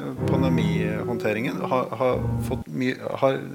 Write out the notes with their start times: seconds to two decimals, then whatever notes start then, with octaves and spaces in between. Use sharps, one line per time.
0.15 E2 G2 C3 D#3 E3 G3
0.69 F#3
2.10 F1 C#2 A#2